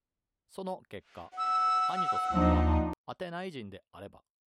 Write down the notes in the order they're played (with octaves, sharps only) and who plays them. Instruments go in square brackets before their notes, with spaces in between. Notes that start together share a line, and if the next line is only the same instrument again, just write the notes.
[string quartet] F#5 [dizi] E6
[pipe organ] D#2 [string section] F3 D4 D#4